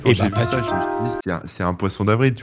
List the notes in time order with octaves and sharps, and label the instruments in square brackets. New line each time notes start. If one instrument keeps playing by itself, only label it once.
[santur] F4 E5
D#4 G4